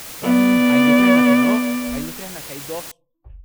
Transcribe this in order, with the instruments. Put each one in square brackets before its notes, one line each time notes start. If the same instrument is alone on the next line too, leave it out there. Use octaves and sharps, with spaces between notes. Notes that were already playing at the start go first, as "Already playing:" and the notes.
[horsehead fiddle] B3 D5